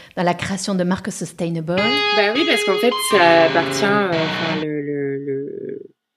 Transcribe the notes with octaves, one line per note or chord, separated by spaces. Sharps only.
G#4
G#4
C6
C#3 G4
D#3 F#3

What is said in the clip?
dans la création de marques sustainable. Bah oui, parce qu'en fait, ça appartient. Euh, enfin, le,